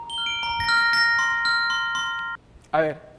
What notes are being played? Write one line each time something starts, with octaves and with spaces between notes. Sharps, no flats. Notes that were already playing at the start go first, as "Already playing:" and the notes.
Already playing: A#5
G7
F6
D7
A#5
A#6
F6
A#6
F6 A#6
C6
F6
C6
C6